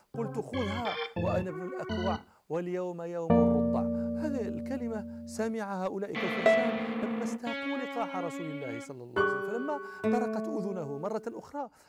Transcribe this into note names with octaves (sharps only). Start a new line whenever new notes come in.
C#3 C4
F#2 C#5 C6 C#6
A#4 G5 C6 D6 A6
F2 A2 F3 A5
F#4
F2 A3 B5 F#6
F2 A#3 D5
A3 A#3 C4
E5
C#4
G3 G4 G#4 C#6 D6 F#6
A3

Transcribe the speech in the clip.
قلت خذها وأنا ابن الأكوع. واليوم يوم الرضع. هذه الكلمة سمعها أولئك الفرسان لما استاقوا لقاح رسول الله صلى الله عليه وسلم. فلما طرقت أذنه مرة أخرى